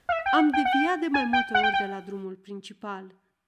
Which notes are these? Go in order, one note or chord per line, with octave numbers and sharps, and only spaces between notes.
F5
E5
G5
F#5
G5
F#5
G5
G#5
G5
F#5
G5
G5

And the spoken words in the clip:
Am deviat de mai multe ori de la drumul principal.